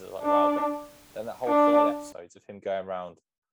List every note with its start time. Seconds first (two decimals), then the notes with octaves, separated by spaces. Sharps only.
0.22 D4
1.47 D4